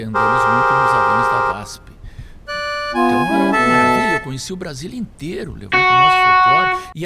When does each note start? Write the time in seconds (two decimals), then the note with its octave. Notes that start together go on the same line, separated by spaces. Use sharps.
0.14 G4 G#4 A#4 C5
2.48 D5 F#6
2.94 B3 F4 G#5
3.29 G3 C#4 E4
3.52 B2 A4 E5 A5
5.73 F#4